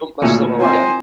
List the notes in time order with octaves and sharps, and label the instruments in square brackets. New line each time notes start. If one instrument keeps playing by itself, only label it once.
[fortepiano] D2 A#2 C#3 [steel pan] C#4 A4
[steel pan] C4 D#4 F4 [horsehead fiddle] C5 G#5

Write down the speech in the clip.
masz za małą Dokładnie, wiarę.